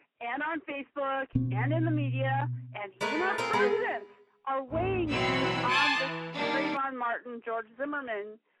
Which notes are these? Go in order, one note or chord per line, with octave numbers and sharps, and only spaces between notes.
B2 C4
G#3 A3 A#4 B4
C4 F4 G#4 A#4
G#3 B3 G#4 F5
A1 D#2
B2 E3 F#3 C4 B5 E6
G#5 A5 C6 D6 D#6 F#6
E3
D#3 G3 A#3 D4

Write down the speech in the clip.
and on Facebook and in the media and even our presidents are weighing in on this Trayvon Martin George Zimmerman